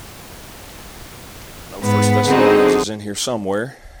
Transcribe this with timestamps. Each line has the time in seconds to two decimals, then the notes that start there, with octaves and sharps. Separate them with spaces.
1.80 G#2 B3
2.26 D3 C4 D#4 F#4 G#4